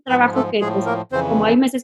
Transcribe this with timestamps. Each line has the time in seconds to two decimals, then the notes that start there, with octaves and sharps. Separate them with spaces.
0.09 G#2 F3 B3 B4
0.34 A3 A4
0.60 A2 F3 G#3 G#4
0.86 A#3 A#4
1.12 F2 C#3 E3 C4 C5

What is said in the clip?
trabajo que pues como hay meses